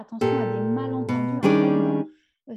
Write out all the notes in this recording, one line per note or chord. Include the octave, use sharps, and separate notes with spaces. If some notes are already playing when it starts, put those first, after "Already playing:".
A#2 G4 A4
B2
D#3 G3 C#4 D4 G#4 D5